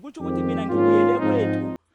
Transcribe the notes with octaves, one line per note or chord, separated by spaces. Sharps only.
F2 D#3 G#3 C4 G4
G#2 D#3 A#3 C#4 F4
G#2 F3 C4 D#4